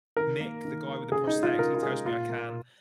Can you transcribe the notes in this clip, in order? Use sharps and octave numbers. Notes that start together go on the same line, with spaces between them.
D#3 A#4
A#3
D#3
A#3
C#3 G#4
D#4
G#3
F4
C#3 A#4
F4
G#3 G#4
A#2 F4
A#3